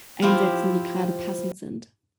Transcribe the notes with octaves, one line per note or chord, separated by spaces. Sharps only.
F3 C4 E4 G4 F5